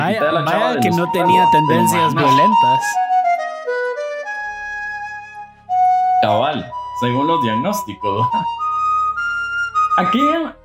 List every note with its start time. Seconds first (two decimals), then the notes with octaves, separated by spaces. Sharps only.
0.18 D6
0.47 B5
0.76 F#5
0.91 A#5
0.98 B5
1.06 A#5
1.14 B5
1.23 A#5
1.63 B5
1.77 A#5
1.93 B5
2.15 D6
2.22 B5
2.50 A#5
2.79 G#5
2.94 F#5
3.08 F#5
3.23 F5
3.37 D#5
3.66 B4
3.95 D5
4.24 G#5
5.69 F#5
6.27 F5
6.41 D#5
6.51 D5
6.56 D#5
6.71 B5
8.00 B5
8.15 B5
8.30 A#5
8.43 A#5
8.58 D#6
9.16 F6
9.74 D#6
9.89 D#6
10.03 D#6
10.17 D#6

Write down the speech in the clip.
quité a la chava que no tenía tendencias violentas. Cabal, según los diagnósticos. Aquella